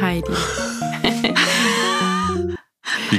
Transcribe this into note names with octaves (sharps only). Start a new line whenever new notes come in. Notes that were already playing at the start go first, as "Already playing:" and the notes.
Already playing: C3 A4
C2
C5
C2
A#3 C#5
D#3 F5
A#3 F5
F3 D#5
C#5
A#3
A#4
A#3
F#4
F#3 F#4
F2
F#4
F4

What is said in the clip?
Heidi. die